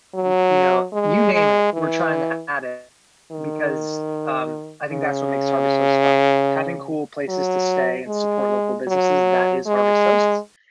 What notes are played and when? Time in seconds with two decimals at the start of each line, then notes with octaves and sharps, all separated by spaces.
0.15 F#3
0.93 G#3
1.33 G#3
1.73 E3
3.31 D#3
4.90 C#3
7.28 F#3
8.07 G#3
8.88 F#3
9.66 G#3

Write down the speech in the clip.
You, you know, you name it. We're trying to add it because um, I think that's what makes Harvest Host fun. Having cool places to stay and support local businesses. That is Harvest Hosts.